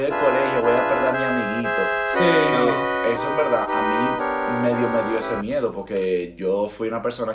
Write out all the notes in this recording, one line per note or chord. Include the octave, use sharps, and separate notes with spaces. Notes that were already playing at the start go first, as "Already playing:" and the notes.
D4 F4 G#4 B4 E5
D4 F4 G#4 B4 E5
G#4 C5 E5
G#4 C5 E5
C#4 F#4 B4 D#5
C#4 F#4 B4 D#5
D#4 G4 B4 D#5
D#4 G4 B4 D#5
B3 D4 G4 A#4 C#5
B3 D4 G4 A#4 C#5
C#4 E4 G4 B4